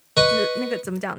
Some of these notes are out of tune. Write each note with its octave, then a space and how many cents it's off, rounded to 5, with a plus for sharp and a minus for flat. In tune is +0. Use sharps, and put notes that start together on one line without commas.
B4 +0 D#5 +0 C#6 +0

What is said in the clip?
就是那个怎么讲？